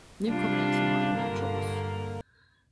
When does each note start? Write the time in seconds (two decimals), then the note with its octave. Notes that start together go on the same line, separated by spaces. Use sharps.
0.25 C3 G3 D4 F4
1.14 G2 D3 A#3